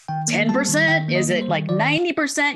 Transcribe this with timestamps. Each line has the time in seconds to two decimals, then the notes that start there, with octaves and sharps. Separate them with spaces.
0.08 D#3 G5
0.28 A#3
0.48 G3 A5
0.69 D#3
0.88 D#3 G5
1.08 A#3
1.15 D#5
1.29 G3
1.42 C5
1.48 D#3
1.69 D#3 D5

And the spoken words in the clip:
10%? Is it like 90%?